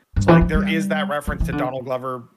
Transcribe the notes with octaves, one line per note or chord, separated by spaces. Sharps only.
G2
E3
F3
G3
F3
E3
D3